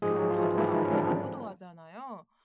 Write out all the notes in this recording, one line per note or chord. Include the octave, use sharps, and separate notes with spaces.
G#2 F3 G#3 G#4
G4
F#3 F#4
F3 F4
E3 E4
G#2 E3 F3 E4
D#3 D#4
C#4
D3 D4
C4